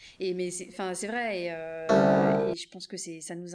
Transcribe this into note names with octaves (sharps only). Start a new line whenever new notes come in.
C2 D3 G3 A3 C#4